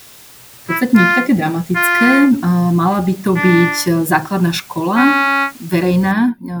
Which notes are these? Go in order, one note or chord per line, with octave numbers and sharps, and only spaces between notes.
E4
F4
F4
D4
C#4